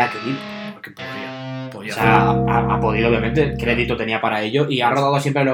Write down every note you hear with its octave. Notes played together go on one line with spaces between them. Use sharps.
G#3 E5
C3
C2 A#3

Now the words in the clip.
ha querido. Porque podría. O sea, ha, ha podido obviamente, crédito tenía para ello y ha rodado siempre lo